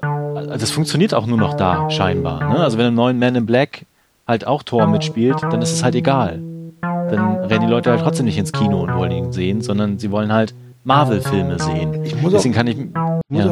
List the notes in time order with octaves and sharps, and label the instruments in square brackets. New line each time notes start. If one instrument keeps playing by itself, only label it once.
[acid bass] D3
D3
D#3
C#3
D3
E3
D#3
D#3
D#3
E3
F3
F#3
F3
E3
D#3
C#3
B2
C3
C#3
D#3
E3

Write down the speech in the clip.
das funktioniert auch nur noch da, scheinbar. Ne? Also wenn im neuen Man in Black halt auch Thor mitspielt, dann ist es halt egal. Dann rennen die Leute halt trotzdem nicht ins Kino und wollen ihn sehen, sondern sie wollen halt Marvel-Filme sehen. Ich muss, Deswegen auch, kann ich, ich muss ja.